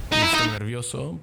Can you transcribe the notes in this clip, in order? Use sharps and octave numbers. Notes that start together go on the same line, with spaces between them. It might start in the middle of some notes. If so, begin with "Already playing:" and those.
D#4
E4
D#4